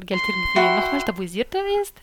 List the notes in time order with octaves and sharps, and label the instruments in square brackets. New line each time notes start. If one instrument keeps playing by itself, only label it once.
[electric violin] C6
[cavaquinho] E4 F#4 G5